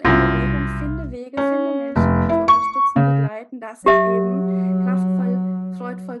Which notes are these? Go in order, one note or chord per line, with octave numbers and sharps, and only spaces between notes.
B1 F#2 C3 G3 E4 F4
C#4
F1
E4
C#6
C#3
F#3 G4 E5